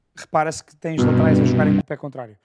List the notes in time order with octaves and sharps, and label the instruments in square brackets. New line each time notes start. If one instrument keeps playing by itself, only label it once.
[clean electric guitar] C2 [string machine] G2 [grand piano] B2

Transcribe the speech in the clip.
repara-se que tens laterais a jogarem com o pé contrário.